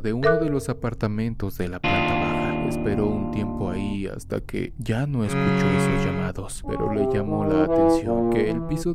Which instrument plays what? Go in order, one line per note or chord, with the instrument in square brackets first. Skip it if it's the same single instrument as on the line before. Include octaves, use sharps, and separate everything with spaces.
[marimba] A4 A#4 E5 D6 F#6
[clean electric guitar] D#2 D4 F4
[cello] C#3 F#3
[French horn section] C#4
C3
D#3
E3
A#2
E3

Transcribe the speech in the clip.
de uno de los apartamentos de la planta baja. Esperó un tiempo ahí hasta que ya no escuchó esos llamados, pero le llamó la atención que el piso